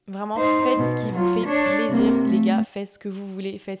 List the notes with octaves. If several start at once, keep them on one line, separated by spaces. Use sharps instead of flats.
D#4 C5
B2
F#3 F4
D4 C#5
C3 A#3
A3